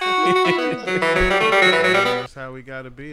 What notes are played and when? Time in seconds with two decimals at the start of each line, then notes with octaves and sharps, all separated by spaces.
0.01 F#4
0.35 F#4
0.45 E4
0.58 B3
0.87 F#3
1.02 E3
1.15 F#3
1.30 G3
1.40 A3
1.52 G3
1.62 F#3
1.72 E3
1.84 F#3
1.94 G3
2.05 B3